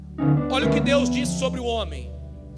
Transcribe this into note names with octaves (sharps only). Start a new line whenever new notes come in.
D3 B3 C#4 D#4
B3 D4
D#3 G3 A3 C#4 A#4 B4
E2 B3
F2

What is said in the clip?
Olha o que Deus disse sobre o homem: